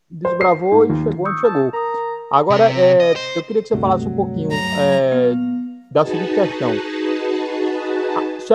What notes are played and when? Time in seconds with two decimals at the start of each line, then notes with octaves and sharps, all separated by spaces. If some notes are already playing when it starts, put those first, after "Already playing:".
0.25 C5
0.41 C7
0.72 G#2
0.90 D#2
1.25 C#6 D#6 E6 G6
1.44 A5
1.73 A#4 A#5 D#6
2.50 C3
3.00 D#5
3.16 C5
3.74 D2 G2 C3 F#3 G3 A3
4.51 A#5
5.12 B3
6.01 D#4 F#4 G#4 B4 A5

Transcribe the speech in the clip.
desbravou e chegou onde chegou. Agora, é, eu queria que você falasse um pouquinho é, da seguinte questão. Se